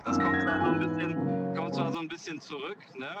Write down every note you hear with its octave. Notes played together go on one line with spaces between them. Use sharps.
F#2 D#3 A#3 E6
A#6
G#6
F#6
G#2 E3 G#3 B3 G#5
C#3 F#3 A#3 C#4
C#3 G#3 B3